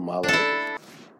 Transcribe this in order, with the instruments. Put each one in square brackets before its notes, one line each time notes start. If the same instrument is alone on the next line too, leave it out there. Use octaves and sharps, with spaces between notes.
[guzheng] D4
A4
E4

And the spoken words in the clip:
my liking.